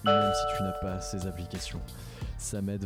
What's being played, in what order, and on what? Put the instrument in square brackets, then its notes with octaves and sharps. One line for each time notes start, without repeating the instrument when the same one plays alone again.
[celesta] A4 D5 F#5 E6 F#6 F#7